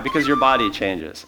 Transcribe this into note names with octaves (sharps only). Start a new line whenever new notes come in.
C6
C#6
B6
E6
D6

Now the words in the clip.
Because your body changes.